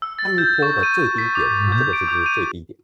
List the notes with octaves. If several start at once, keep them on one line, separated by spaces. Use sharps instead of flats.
E6
A6
G6
C#6
D#7
B6
D6
G6
D7
D6
D#7